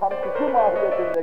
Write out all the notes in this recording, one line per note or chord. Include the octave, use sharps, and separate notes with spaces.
C5 D5
B4 C#5
A#4 C5
B4 C#5
C5 D5
C#5 D#5
D5 E5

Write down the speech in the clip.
kamçısı mahiyetinde